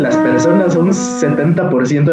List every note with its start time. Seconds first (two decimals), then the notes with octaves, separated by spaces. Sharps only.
0.10 D#4
0.66 C#4
0.76 B3
0.86 A3
0.95 B3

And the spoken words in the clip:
las personas, un 70%